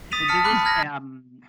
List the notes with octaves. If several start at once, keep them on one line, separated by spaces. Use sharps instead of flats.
D#6 A6 B6 D#7 F7
A5 F6 B6 C#7
B5 D6 F#6
F6 G#6 A#6